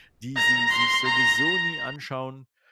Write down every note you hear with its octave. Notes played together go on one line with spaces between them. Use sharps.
A#5
C6
A#5